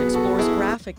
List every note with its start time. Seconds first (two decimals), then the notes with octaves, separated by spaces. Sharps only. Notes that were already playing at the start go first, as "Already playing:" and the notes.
Already playing: B2 F#3 B3 G#4 B4
0.14 F#4 A4
0.39 E4 G#4